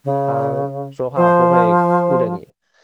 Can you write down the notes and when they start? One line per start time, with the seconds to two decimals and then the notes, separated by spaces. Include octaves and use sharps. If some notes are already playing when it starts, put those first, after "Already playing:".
0.05 C#3
1.17 F3 C5